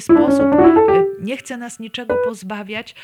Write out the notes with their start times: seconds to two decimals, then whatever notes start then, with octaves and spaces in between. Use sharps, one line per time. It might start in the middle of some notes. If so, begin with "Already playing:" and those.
0.09 E4
0.16 D4
0.27 C#4
0.39 C#4
0.52 D4
0.58 F#4
0.64 E4
0.76 A4
0.88 G4
2.09 B4